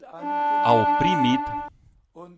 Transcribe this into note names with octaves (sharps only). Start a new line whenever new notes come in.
D4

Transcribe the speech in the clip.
angenommen au primit und gehören